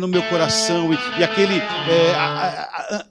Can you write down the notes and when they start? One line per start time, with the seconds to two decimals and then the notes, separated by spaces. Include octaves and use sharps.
0.14 A3
0.93 B3
1.12 A3
1.31 A3
1.46 A3
1.50 G#3
1.70 F3
1.77 D3
1.84 C#3
1.92 D3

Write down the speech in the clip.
no meu coração. E, e aquele, é, a, a,